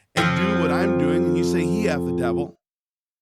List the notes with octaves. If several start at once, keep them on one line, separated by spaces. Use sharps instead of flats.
F2 F3